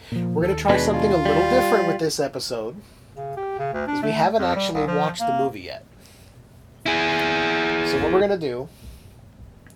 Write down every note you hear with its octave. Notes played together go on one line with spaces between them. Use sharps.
A#2 F3
D#2 A4
B2 G#3 D4 B4
F4
G3
C#3
G4
C#3
D2
D4
A3
F2
G3
C2
F3
A#3
E4 G#4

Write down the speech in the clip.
we're going to try something a little different with this episode, as we haven't actually watched the movie yet. So, what we're going to do